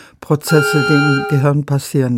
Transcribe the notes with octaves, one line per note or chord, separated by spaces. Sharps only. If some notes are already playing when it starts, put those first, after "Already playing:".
G#4 G5 F6